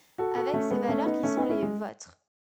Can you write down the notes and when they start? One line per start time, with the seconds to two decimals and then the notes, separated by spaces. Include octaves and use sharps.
0.18 F#4 A4
0.36 F#4 A4
0.54 A3 C#4
0.71 G#3 B3
0.88 A3 C#4
1.06 B3 D#4
1.23 A3 C#4
1.37 B3 D#4
1.49 C#4 E4
1.63 G#3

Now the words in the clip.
avec ces valeurs qui sont les vôtres.